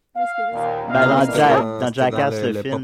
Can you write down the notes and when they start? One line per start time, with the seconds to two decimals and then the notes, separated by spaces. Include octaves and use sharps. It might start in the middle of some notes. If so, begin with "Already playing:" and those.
0.15 F5
0.52 D#2 A#2
0.89 E4 A#4 D#5 F5
1.26 C2 A2 E3 A#3 D5